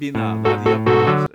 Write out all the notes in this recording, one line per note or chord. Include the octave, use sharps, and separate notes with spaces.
A2
G#2 F#4 A4
A2 F#4 A4
G#2 B2 F#4 A4
D3 F#3